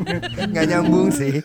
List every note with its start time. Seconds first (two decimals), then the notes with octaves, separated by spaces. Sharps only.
0.14 A#2
0.37 F3 G#3
0.61 D3 D#4
0.75 E4
0.85 F3 A#3 D#4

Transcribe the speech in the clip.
Nggak nyambung sih.